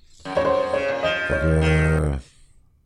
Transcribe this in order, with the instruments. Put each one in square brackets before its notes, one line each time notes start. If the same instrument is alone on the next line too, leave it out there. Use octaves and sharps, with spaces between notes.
[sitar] F#2
[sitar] F2 [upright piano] C#5
[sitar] F#2 [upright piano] C5
[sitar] C#3 [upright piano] C#5
[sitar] A#2
[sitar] F3 [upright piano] D#5
[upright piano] C#5
[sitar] D#3